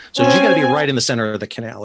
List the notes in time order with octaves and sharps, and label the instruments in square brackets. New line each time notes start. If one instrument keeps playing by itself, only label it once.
[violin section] C4 G#5 [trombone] C#4